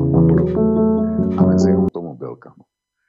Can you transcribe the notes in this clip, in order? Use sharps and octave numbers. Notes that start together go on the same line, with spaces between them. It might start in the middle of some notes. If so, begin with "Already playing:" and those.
Already playing: E2 C#3 E3
E2
F#3
A3
A3
A3
F#2
F#2
G3